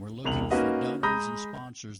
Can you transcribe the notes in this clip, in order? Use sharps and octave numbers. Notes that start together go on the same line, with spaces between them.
E1 C2 F7 F#7
A#3 C#4 D#4 F#4 B4 D#5
G#3 A#5 B5 D#6 G6 A#6